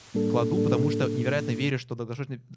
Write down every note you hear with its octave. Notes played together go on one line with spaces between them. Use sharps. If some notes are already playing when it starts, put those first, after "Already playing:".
A2 G3 A#3 D4 A4
A2 G3 A#3 D4 A4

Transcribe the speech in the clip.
кладу, потому что невероятно верю, что в долгосрочной